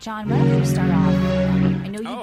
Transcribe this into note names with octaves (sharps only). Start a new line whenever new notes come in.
D#2 C#3 F#3 A#4
C#5